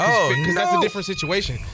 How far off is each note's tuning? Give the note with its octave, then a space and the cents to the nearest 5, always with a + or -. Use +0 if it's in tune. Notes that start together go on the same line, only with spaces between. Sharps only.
A#5 +40
D#6 -15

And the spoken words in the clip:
Oh, because that's a different situation.